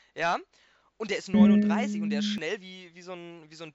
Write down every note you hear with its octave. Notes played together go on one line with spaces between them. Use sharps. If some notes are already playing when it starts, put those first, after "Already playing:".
G#3